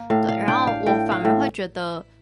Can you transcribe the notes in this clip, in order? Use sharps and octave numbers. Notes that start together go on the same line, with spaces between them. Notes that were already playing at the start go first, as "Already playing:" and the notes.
Already playing: A#3
A2 F5
F5
D4 G5
F5
A2 G5
F5
A2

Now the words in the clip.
对。然后我反而会觉得